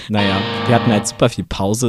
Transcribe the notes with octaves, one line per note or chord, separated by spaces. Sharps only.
G#2 A#3 A#4 A#5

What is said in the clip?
Naja, wir hatten halt super viel Pause.